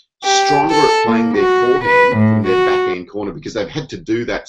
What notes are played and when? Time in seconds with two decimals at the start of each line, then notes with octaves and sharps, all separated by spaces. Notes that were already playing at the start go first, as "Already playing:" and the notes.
0.25 G4
0.70 A4
1.06 A#3
1.38 F#4
1.85 B4
2.17 A2
2.47 F#4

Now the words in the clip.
stronger at playing their forehand from their backhand corner because they've had to do that